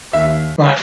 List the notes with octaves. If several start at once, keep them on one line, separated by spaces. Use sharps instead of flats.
D#2 E5